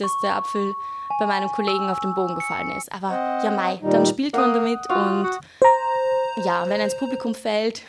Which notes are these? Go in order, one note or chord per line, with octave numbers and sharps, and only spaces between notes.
C#6
G#5
E6
C#7
C4 C5 D#5 F#5
A#2 D#3 G3 D#4
A#3 F#5 D#6
F4 F#4
F#4
C5 A#5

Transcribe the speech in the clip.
dass der Apfel bei meinem Kollegen auf den Boden gefallen ist. Aber ja, Mai, dann spielt man damit und ja, wenn er ins Publikum fällt,